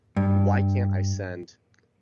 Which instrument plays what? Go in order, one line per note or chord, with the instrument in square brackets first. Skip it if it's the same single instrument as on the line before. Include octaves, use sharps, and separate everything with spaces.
[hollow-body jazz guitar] G2